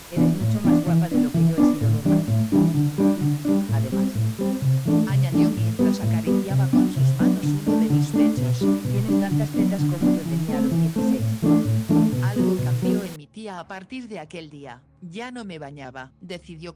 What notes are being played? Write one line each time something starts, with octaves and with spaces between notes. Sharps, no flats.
E3 B3 D4
A2
E3 B3 D4
E3
B3 D4
E3
B3 D4
A2
E3 G3 D4
A2
E3 G3 D4
D3
G3 D4
D3
G3 D4
A2
G3 C4
A2
G3 C4
C3
E3 A3 D4
C3
E3 A3 D4
A2
G3 B3
A2
G3 B3
C3
F#3 B3 D4
C3
F#3 B3 D4
D3
A3 D4
D3
A3 D4
B2
G3 D4
B2
G3 D4
D3
F#3 B3 D4
D3
F#3 B3 D4
E3
A3 C4
E3
A3 C4
A2
E3 A3 D4
A2
E3 A3 D4
B2
F#3 B3
B2
F#3 B3